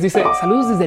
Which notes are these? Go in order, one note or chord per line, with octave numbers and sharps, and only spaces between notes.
F#5
D#5
D6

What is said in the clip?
dice saludos desde